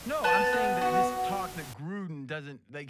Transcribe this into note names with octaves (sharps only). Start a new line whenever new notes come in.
B3 A5
B3
F#4